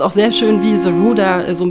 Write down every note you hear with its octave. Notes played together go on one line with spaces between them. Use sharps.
C#4 F4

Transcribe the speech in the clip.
auch sehr schön, wie Saru da äh, so ein